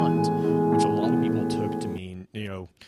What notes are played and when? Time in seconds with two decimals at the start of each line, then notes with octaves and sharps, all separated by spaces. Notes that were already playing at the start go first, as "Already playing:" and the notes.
Already playing: E3 G#3 B3 G#5
0.16 A2
0.44 E3 G#3 B3
0.72 A2 G#5
1.00 E3 G#3 B3
1.28 A2